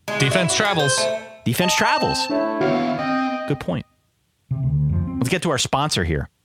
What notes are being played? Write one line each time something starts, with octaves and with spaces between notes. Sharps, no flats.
G#3
F#4
E4
F#4
G#4
C5
A3
D#5 A5
C4
A3 D4 E4 C#5
D#2 B3 F#4 C#5 F5
C4 D#5 G5
C3
D2
F2 F3
C4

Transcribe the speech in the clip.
Defense travels. Defense travels. Good point. Let's get to our sponsor here.